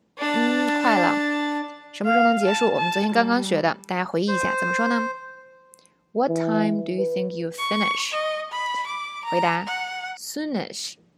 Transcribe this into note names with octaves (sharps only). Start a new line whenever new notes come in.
D4 A5
F5
A5
A5
G3
C5
E3
B4
C#6
D#5
B5
D6
A#5
F#5